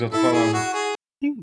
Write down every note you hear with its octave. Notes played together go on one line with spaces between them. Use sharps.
E4 A4
G#4
F#4
G#4